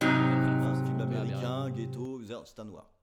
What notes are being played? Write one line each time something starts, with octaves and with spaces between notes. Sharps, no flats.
G#2 C3 F#3 D#4